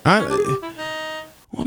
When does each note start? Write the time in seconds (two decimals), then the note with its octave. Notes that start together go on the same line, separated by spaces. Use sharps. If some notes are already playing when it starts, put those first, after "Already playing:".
0.18 C#4
0.30 D4 G4
0.37 G#4
0.44 G4
0.62 E4
0.77 D#4